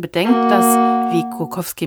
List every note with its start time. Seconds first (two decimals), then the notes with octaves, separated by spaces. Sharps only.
0.24 A#3 F#4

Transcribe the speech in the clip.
bedenkt, dass, wie Kukowski